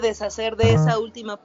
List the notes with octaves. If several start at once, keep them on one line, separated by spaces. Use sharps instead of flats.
G#2
A2
D#3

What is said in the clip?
deshacer de esa última